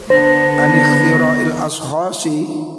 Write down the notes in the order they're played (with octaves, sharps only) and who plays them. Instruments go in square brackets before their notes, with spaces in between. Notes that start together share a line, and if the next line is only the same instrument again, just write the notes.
[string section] D3 B3 [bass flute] D4 [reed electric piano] C5 [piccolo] A#6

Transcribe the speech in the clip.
An ikhtirail ashasi